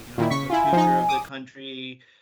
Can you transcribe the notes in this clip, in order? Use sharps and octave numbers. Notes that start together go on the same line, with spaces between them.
A#2 D#3 E4
C#3 C#6 B6
E4 F4 G#5
F3 D#4
D6 D#6